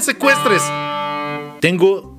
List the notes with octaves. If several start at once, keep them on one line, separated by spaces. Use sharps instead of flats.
A4 D5